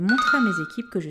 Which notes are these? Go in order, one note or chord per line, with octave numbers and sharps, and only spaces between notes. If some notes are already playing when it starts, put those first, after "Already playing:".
F#6
D#6
F6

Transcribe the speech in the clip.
montrer à mes équipes que je